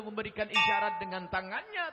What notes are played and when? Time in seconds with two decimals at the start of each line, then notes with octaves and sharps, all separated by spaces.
0.54 A5 D6 A#6 C#7 D#7 F7